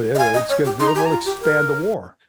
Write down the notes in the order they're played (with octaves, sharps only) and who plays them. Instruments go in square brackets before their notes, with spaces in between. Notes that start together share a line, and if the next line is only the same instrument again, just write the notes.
[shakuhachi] D#5
[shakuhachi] F5 [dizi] G#5
[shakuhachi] D#5
C#5
G4
[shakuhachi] D#4 [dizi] C6
[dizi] A#5
[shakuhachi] G4 [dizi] G#5
[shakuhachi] F4 [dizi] A#5
[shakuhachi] G4
A#4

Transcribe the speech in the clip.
it, it's going to it will expand the war.